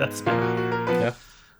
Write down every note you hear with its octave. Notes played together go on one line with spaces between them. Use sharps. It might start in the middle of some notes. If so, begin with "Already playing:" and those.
Already playing: G#2 G#3 B3
A#2 F3 A#3 F4
F#4
F#4
A#4
F3 B3 B4